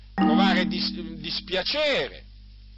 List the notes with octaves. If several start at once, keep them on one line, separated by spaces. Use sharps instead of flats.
G3 A#3 D#4